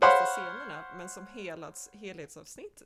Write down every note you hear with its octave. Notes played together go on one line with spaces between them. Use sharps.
C5 C#5 F5 F#5 B5 C6